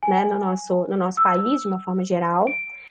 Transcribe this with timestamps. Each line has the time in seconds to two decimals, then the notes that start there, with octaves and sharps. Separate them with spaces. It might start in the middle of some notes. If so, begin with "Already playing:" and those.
0.03 G#5
1.17 E6
2.47 D7